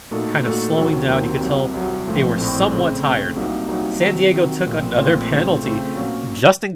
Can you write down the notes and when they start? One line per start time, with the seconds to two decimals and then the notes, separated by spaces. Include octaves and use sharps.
0.11 A#2 A3 D#4 F#4 A4
0.44 A#2 A3 D#4 F#4 A4
0.77 D#2 D#3 F#3 C4
1.08 D#2 D#3 F#3 C4
1.41 C2 C3 F#3
1.74 C2 C3 F#3
2.06 A#1 A2 F3 A3 C4
2.38 A#1 A2 F3 A3 C4
2.71 C#3 A3 C4
3.03 C#3 A3 C4
3.36 C2 C3 F#3 A#3 D#4
3.68 C2 C3 F#3 A#3 D#4
4.01 C3 D#3 F#3
4.33 C3 D#3 F#3
4.66 A#1 A#2 A3 C4 F4
4.98 A#1 A#2 A3 C4 F4
5.30 C#3 A3 C4 F4
5.63 C#3 A3 C4 F4
5.95 A#2 F#3 A#3 C#4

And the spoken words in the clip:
kind of slowing down. You could tell they were somewhat tired. San Diego took another penalty Justin